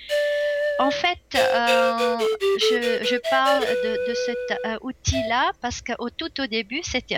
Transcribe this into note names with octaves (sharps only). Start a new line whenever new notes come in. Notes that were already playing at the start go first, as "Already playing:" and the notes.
D5
C5
C5
B4
A4
G4
A4
B4
B4
E5
D5
A4
B4
E5